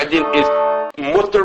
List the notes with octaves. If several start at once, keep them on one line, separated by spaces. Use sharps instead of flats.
A3 D#4 F#4 A4 D5